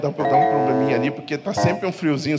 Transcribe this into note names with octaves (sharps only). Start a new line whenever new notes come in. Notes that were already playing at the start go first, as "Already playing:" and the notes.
G#2
A2 F5
F#5
F5
G#2 F5